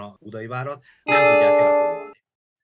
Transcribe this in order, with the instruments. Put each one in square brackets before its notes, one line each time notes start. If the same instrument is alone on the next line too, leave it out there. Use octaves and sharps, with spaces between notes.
[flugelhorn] D4 [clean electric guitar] G#4 A4